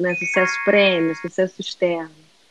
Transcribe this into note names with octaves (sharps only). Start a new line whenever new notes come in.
D#7
C#7
A#5 C#6 F6 G#6 C7
A#6